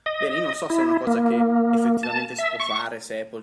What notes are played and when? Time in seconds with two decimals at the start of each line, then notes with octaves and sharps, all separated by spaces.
0.06 D#5
0.70 E4
1.07 A#3
2.03 A5
2.38 E5
2.60 C#6